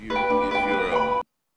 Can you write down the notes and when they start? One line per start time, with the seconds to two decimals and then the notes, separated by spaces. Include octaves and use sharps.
0.10 B4
0.16 G5
0.30 D4
0.51 B4 G5
0.71 B4
0.92 G5
0.96 B5